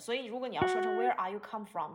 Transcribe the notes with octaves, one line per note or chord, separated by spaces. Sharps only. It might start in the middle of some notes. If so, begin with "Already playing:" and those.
F#4